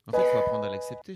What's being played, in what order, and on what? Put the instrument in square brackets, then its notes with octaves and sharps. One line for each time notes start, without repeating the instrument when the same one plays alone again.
[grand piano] B4 D#5 G#5 B5